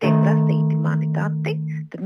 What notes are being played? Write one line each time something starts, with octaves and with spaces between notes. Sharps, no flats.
D#3 A3